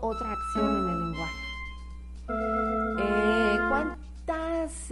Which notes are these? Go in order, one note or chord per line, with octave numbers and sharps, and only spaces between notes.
E6
A3 C#4
C6
A3 B3 E5 F5
F4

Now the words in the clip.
otra acción en el lenguaje. Eh, ¿Cuántas